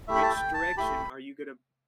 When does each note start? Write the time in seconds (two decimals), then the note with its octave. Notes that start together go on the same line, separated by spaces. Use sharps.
0.08 A3 E4 G4 E5
0.15 B5
0.23 A5
0.31 G5
0.54 A5
0.77 A3 E4 G4 B5